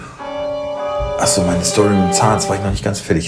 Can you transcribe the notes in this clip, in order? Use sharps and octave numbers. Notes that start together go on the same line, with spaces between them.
G3 C#4 A4 D5
G3 F#4 G#4
G4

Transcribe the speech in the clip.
Achso, meine Story mit dem Zahnarzt war ich noch nicht ganz fertig.